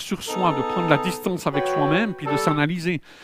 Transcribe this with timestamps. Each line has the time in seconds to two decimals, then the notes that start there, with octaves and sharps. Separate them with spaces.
0.28 B3 D#4 G#4 A4
1.53 F#4 B4 C#5 G5
2.26 G3 A4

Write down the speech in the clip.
sur soi, de prendre la distance avec soi-même, puis de s'analyser.